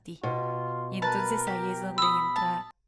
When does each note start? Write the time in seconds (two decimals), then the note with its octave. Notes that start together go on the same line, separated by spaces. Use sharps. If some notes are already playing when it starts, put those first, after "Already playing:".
0.23 B2 F4
1.02 A#4 B4 A5
1.47 G4
1.98 B5 D#6 E6
2.36 A5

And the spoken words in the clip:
ti. Y entonces ahí es donde entra